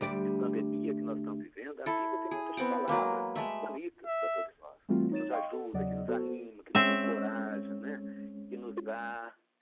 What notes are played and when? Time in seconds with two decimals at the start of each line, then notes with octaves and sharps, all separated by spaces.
0.01 D2 G3 D5
1.86 E4 A4
2.31 G#4
2.57 B3 C4 F#5 G5
2.88 F#3 G#3 A#3 B4
3.36 G#3 A3 E5
4.07 E5
4.89 E3 G3 A3 C4 F4 F#4
5.12 D#4 C#5 A6 E7
5.32 D#5 F5 G5 C6 C#6
5.53 A4
5.73 E2 C#3 F#3 D5 D#5 F#5
6.08 B3 F#4 A4 C5
6.75 G#3 C4 C#4 C#5 E5